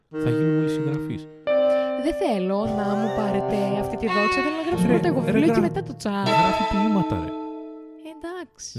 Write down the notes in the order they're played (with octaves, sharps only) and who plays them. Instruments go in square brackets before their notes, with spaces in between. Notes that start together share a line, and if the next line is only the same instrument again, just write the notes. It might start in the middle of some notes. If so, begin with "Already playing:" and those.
[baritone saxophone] D#3
[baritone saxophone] C4 [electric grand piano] D5
[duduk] C3 [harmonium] B3 C4 D5
[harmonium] B2 [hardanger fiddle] F#4
[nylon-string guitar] A#2 D#3 F3 F#3 A3
[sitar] D#4 A4 E5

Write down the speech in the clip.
Θα γίνουμε όλοι συγγραφείς. δεν θέλω να μου πάρετε αυτή τη δόξα, θέλω να γράψω Ρε, πρώτα εγώ ρε, βιβλίο και γρα- μετά το chat. Γράφει ποίηματα, ρε. Εντάξει.